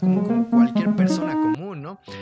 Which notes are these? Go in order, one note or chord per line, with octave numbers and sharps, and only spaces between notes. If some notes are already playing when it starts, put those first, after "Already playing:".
F#3
G#3
A#3
A#3
G#3
G#3
F#3
D#4
D#4